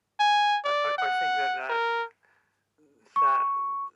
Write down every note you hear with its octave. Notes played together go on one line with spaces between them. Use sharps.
G#5
D5
F#5
A#4
C#6